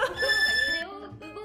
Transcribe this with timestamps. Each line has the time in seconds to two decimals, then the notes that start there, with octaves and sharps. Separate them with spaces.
0.19 A6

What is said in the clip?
が揺れを動くっ